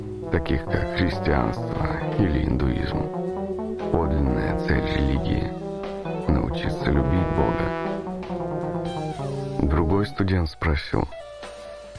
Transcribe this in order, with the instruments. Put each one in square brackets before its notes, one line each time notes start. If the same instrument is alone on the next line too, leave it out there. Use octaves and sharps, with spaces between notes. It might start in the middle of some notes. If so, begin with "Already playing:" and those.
Already playing: [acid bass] G#2
[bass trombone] E3
[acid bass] G2 [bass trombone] F3
[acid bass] G2 [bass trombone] F#3
[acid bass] A#2 [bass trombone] E3
[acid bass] D#3
[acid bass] D#3 [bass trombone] F3
[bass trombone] F#3
[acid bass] D#3
F3
G3
A3
[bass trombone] E3 [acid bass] G#3
[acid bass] G3
[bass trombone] D#3 [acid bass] F#3
[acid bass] F3
[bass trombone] D#3
[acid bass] E3 [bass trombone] F#3
[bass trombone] G3
[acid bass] E3 [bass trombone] F#3
[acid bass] F3
[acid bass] E3 [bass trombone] F3
[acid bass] D#3
C#3
[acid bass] C#3 [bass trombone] E3
[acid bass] D#3
F3
G3
F#3
[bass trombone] F3 [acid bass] F#3
[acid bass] E3
D#3
D#3
E3
D#3
[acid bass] C#3 [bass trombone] G3
[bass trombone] G#3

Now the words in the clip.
таких как христианство или индуизм. Подлинная цель религии– научиться любить Бога. Другой студент спросил,